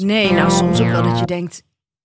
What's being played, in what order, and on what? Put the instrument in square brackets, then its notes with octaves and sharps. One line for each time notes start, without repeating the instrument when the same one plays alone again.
[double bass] F1 F3 [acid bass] G3
[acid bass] A#2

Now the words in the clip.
Nee, nou soms ook wel dat je denkt...